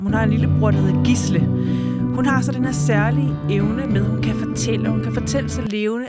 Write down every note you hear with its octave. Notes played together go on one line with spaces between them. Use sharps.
F#2 D3 B3 D4
F#2 D3 B3 D4
F#2 D3 B3 D4
F#2 D3 B3 D4
B2 F#3 B3 D4
B2 F#3 B3 D4
B2 F#3 B3 D4
B2 F#3 B3 D4
D2 D3 F#3 D4
D2 D3 F#3 D4
D2 D3 F#3 D4
D2 D3 F#3 D4
B2 A3 D4
B2 A3 D4
B2 A3 D4
B2 A3 D4
E2 D3 A3
D3 A3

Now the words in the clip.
Hun har en lille bror, der hedder Gisle. Hun har så den her særlige evne med, hun kan fortælle, og hun kan fortælle så levende,